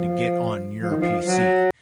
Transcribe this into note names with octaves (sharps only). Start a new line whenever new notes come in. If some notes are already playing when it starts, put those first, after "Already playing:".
Already playing: F3
F3
D#3
F3
F#3